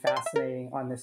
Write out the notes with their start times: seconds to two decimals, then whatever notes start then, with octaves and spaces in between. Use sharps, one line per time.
0.07 D5
0.17 C6
0.26 E5
0.36 A#4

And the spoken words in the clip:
fascinating on this